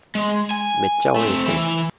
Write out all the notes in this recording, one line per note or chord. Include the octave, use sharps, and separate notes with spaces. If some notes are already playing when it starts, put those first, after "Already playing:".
G#3
G#5
A3 C4
E3 E4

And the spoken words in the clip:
めっちゃ応援してます。